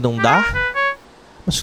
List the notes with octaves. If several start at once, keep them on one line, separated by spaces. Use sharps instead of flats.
G4
G#4
A#4
B4
C#5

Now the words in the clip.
não dá, mas